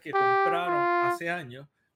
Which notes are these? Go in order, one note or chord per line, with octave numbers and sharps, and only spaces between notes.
G4
F4